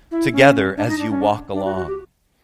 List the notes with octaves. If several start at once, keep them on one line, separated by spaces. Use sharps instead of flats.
E4
C#4
D4
D#4
D4
C#4
D4
D4
F#4
F#4
G4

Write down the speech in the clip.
together as you walk along?